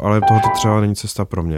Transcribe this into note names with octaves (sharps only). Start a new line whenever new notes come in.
G5
B5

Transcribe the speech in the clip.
ale tohoto třeba není cesta pro mě.